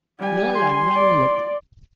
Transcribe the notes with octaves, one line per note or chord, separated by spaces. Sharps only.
G3 G#5
C6
D5